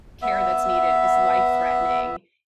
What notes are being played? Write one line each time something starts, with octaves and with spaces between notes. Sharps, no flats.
B3 E5